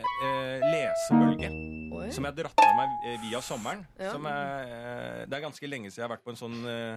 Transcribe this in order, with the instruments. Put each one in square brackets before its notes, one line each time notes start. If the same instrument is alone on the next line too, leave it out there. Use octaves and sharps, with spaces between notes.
[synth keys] B5 C#6
E5
D3 A#3 D#4
D#2 E7
[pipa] G#5 A5